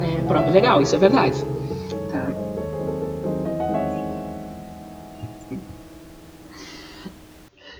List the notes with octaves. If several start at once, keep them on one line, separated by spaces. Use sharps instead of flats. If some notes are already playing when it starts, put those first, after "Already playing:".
Already playing: C#2
C3 E3 G#3 C4
F#5
C#2 C#5 E5
C3 E3 G#3 C4 C#5 E5
C#2 A4 C#5
G#4 C5
C3 D#3 A4
G#4
C#2 G#4
A4
C3 D#3
A4
F#2 A4
D#3 G#3 A4 C#5
F#2 C5 D#5
D#3 G#3 C5 D#5
D#2 A4 C#5
G#4 C5
D#3 F#3 C4 D#4
A4
D#2 A4
D#3 F#3 C4 D#4 G#4 C5
E2 C5 D#5
D#5 F#5
D#3 G#3 C4
C#5 E5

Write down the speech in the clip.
É prova legal, isso é verdade. Tá?